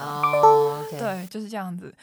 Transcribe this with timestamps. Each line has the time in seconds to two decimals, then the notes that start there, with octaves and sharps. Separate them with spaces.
0.23 D6
0.33 D5
0.43 A4